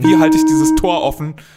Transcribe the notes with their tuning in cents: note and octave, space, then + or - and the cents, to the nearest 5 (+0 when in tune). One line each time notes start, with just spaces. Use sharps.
D#4 +20